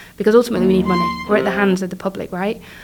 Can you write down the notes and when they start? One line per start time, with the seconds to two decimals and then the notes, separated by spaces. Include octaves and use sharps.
0.55 D#2
0.86 C6
1.29 C3